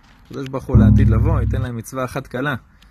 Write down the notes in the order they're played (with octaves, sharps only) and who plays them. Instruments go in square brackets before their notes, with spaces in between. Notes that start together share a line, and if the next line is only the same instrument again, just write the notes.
[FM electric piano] C2 G#2 B2